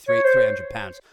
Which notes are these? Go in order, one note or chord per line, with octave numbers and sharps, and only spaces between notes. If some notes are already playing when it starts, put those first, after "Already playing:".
C#5
C5